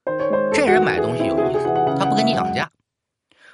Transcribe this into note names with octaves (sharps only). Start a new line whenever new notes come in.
D#3 C5
C#5
G#3 C5
E2 A4
F#4
D#3
F#4
E3 G#4
C4 E4
G#4
C3 F#4
G#4
E3 F#5
F#5
C#3 F#5
F#5
G#3
E5
F#2 F#5